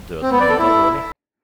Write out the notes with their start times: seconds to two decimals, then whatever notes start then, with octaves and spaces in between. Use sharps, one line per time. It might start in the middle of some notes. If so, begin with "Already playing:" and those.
0.22 C4
0.31 B3
0.40 D5
0.49 A4
0.58 E4